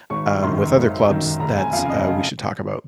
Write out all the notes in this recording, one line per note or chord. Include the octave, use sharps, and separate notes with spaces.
G#1 C#6
F#2 D#3 C6
G#1
F#2 D#3
F1 A#5
G#5
F2 C#3 F5
D#5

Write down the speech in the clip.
um, with other clubs that uh, we should talk about.